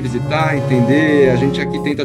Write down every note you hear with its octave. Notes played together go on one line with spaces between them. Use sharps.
A#2
C#3
A#2
C#3
A#2
C#3
F3
G#3
G#3
F3